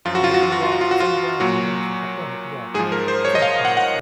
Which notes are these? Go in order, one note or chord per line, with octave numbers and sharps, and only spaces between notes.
F#2 F3 F4
F#4
F4
F#4
F4
F#4
F4
F#4
F4
F#4
F4
A#2 F#3 F#4
G#2 G#4
F3
A#4
C5
C#5
D#5
F5
F#5
F#5